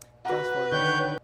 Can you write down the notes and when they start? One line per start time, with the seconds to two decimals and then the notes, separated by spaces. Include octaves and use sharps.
0.25 F#4 B4 F#5
0.72 D3 D#3 C#5 G5 G6